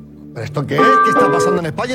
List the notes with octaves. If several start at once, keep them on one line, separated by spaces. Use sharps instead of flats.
C4 A4 D6 G6
D4 G#4 B4